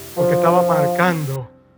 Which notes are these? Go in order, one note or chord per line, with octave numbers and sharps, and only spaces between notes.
F3